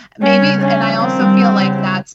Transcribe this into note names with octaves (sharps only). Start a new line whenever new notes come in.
G3 C#4
C#3
C#4 D4
F3
D#3 C4
G3
E2
C#3
E4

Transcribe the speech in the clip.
maybe, and I also feel like that's